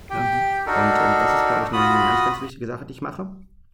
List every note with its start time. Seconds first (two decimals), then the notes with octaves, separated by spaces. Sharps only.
0.10 G4 G5
0.66 D4 D#4 F#4 A4 A#4
1.73 F4 F#4 B5 D#6